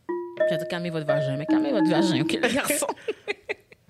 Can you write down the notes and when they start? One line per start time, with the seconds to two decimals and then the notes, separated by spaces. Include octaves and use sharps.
0.09 F4
0.40 D#5
1.09 D#5
1.49 D#4
1.80 D#4
1.96 E4